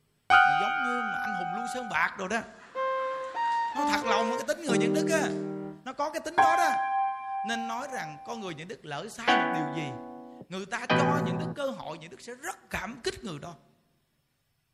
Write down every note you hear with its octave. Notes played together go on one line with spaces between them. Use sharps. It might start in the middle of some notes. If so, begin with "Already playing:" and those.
F#5 G5 D#6 F6 F#6
C5
A#5
D4 A5
A#4 C5
D#3 G3
G5 C6 G#6
B3 C#4 E4 C#5 F#5 G5
A1 B2 B4 D#5 G5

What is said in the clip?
mà giống như mà anh hùng lưu sơn bạc rồi đó nó thật lòng cái tính người những đức á nó có cái tính đó đó nên nói rằng con người những đức lỡ sai một điều gì người ta cho những đức cơ hội những đức sẽ rất cảm kích người đó